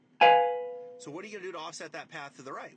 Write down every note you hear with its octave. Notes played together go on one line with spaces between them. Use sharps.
B4 F5 G#5